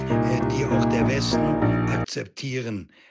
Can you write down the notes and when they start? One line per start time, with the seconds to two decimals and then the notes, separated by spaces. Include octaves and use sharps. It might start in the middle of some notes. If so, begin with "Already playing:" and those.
Already playing: C2
0.10 A#2 A#3 D#4
0.40 C2
0.71 A#2 A#3 D#4
1.01 A#1
1.31 A#2 A#3 D#4
1.62 A#1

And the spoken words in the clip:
äh, die auch der Westen akzeptieren